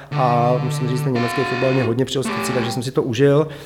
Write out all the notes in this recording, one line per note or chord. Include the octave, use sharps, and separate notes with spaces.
D3
F#4 F5
A3 G4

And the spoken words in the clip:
a musím říct, ten německý fotbal mě hodně přijel srdci, takže jsem si to užil.